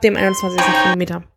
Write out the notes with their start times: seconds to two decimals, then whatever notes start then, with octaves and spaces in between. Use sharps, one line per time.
0.17 C6
0.58 C#3 C4 D#4 C#5 G5 C#6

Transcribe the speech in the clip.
dem 21. Kilometer.